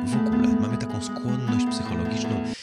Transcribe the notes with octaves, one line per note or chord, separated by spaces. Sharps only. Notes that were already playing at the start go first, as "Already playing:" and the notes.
Already playing: A2 B3
G#3 A3
A2 B3
G#3
G#3
G#3
G#3
G#3
G#3 B3
A2
A2
E2
E2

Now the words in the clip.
W ogóle mamy taką skłonność psychologiczną,